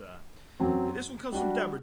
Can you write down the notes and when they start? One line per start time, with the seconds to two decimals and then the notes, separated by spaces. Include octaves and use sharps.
0.60 F#2 F#3 C4
1.32 G3 D4 F#4